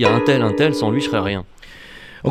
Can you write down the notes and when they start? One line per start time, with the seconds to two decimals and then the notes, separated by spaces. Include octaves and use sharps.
0.05 D4 G#4 A#4 B4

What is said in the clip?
y a un tel, un tel, sans lui, je serais rien. On